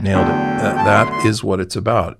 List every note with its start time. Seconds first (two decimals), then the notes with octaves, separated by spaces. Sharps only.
0.14 E2 D3 F#3 A3 G5
0.76 G5
0.78 A5
0.95 C6
1.12 C6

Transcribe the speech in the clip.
nailed it. Uh, that is what it's about.